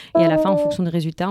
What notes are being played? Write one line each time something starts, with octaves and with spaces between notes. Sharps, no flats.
E4
D#4
D4